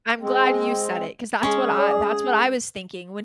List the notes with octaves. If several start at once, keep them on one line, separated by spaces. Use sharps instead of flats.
G#3 C4
G#3 C#4 G#4